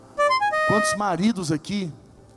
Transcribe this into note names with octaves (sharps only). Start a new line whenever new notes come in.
D5
C6
G#5
D#5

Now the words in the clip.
Quantos maridos aqui,